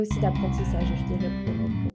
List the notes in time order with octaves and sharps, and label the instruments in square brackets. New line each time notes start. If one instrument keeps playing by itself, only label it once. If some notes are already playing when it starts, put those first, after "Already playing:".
[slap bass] C#2
C2
A#1
C2
G3
A2
F#2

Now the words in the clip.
aussi d'apprentissage, je dirais, pour, pour